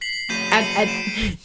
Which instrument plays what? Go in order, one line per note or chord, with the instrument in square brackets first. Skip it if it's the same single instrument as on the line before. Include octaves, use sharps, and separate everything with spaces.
[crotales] B6 C7 F#7
[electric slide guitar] A3 F#4 G#4 [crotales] G6 B6 D#7
[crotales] B6 C#7 F#7
C7 D7 E7